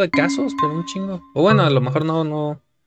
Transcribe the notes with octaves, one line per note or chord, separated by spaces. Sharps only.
C#4
C6
C#3